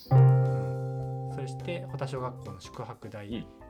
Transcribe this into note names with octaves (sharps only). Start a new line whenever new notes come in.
C3 A#4